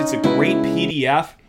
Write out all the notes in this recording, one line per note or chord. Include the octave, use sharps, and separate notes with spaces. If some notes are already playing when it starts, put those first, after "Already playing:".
Already playing: C#4 D#4
C#3 G#3 B3 E4 F#4 B4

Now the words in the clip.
It's a great PDF.